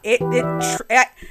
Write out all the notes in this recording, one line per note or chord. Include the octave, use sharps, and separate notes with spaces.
E3 G4 B4
E5
E3 B4 D5
F#5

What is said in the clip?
It it. Tr- I,